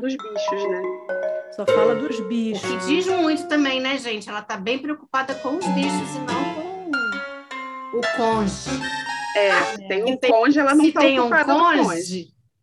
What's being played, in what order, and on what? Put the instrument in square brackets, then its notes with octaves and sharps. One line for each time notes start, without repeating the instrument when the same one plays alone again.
[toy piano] E6
D#5
B5
F#4
F#4
C#5
D#5
[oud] A4 A#4 C5
F#3
F4
[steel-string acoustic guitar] B4 D#5
F#3 B4 G#5 A5
F#3 D4 F#4 A4 F5
D3
F3 E4 F4 A4 F5
[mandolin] F6
C#4
C4
E5 F5 A5 E6
[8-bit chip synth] C2
D2 C4 C#4
A5 G6 A#6
G#5 A#5
A4 C#5 G5